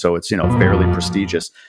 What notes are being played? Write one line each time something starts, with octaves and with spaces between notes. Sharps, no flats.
F2
B2
A#2
G2
F2